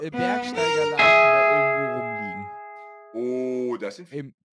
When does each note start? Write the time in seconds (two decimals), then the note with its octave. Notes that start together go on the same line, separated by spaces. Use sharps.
0.14 B3
0.54 A#4
0.99 G#4 E5